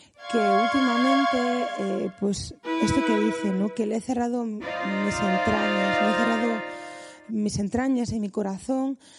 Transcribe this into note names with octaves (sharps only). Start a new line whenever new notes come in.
D5 F5 C6 C#6 G#6
E4 B4
D#4 F4 C5 D5 D#5 F5